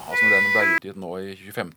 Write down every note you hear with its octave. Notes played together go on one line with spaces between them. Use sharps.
B4
E4